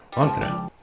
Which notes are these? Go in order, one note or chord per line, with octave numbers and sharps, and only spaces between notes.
G3
C#2 F3
F3 G3